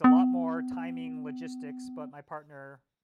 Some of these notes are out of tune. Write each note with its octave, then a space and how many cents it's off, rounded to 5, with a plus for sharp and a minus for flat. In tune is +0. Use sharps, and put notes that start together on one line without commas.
B3 +45